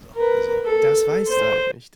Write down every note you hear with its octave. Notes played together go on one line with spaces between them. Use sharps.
A#4 B4
A4
C5